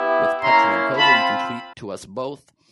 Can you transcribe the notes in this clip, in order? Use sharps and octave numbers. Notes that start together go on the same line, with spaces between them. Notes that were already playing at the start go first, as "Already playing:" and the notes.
Already playing: B3 E4 G4
A#3 C#4 E4 A#5 C6
C4 F4 A5 B5